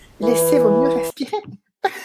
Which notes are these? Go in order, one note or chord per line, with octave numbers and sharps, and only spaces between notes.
E3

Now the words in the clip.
laissez vos murs respirer.